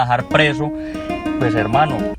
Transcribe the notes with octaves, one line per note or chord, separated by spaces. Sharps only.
C#4
D#4
D#4
F4
D#4
D#4
F4
F4
D#4
G#3